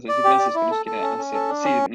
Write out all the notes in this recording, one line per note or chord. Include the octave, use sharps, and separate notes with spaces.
D5
G4
D5
E4
A4
A4
C#4
C#4
A4
D4
C#4